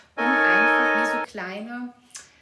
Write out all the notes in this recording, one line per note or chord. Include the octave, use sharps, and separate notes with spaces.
D#4 A4 A#4 C#5 D#5 G#5